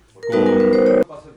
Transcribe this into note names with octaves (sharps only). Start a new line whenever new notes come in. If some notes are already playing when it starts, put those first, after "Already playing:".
A#4
G3 B3 D#4 F#4 B4
A#4
B4
C5
C#5